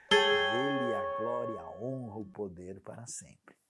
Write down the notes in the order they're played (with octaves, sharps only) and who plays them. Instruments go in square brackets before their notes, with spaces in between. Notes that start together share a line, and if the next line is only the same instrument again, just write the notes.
[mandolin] G#4 G5 [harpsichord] A4 [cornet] C#5 [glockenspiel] G7